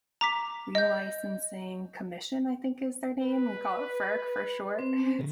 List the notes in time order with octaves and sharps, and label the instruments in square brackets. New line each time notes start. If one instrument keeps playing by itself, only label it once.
[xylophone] A#5 D6 B6
D#5 G6
[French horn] B4
[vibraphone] C4 C5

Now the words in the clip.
Relicensing Commission, I think is their name. We call it FERC for short. Mm-hmm.